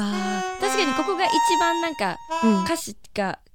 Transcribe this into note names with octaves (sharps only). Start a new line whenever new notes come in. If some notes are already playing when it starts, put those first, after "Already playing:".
F#4
C4
A#5
E4